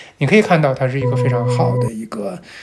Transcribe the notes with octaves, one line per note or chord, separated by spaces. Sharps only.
B2 B4